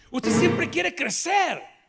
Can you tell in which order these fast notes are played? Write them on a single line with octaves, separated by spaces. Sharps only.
A3 A#3 G#2 E3 C3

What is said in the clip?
Usted siempre quiere crecer.